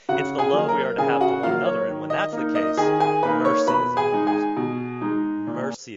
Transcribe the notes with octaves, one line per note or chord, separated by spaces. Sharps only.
C#3 F#4 F#5
G#4 G#5
F#3 A#3
A#4 A#5
C#3 G#4 G#5
F#4 F#5
F#3 A#3 F4 F5
C#5
D#3
D#5
A#3 D#4
D#5
D#3 G#4 G#5
G#4 G#5
A#3 D#4 B4 B5
C#5 C#6
B2 B4 B5
G#4 G#5
G#3 D#4
G#4 G#5
B2
G#3 D#4
A#2